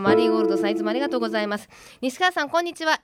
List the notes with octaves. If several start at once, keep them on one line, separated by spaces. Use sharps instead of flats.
E4 F4 A4